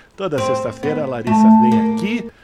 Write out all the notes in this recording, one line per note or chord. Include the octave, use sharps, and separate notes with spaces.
C4
B3
A3
A#3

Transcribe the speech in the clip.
Toda sexta-feira a Larissa vem aqui